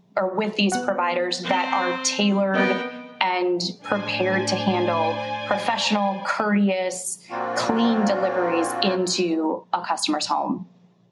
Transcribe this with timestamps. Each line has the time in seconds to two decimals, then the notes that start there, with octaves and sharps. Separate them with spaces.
0.72 B3 F#5
1.44 C4 C5
2.54 B3 C4 A#4 D#5 G5
3.85 A2 D4 C5 D5 G#5
7.30 A#2 A#3 C4 D4 F4 F#4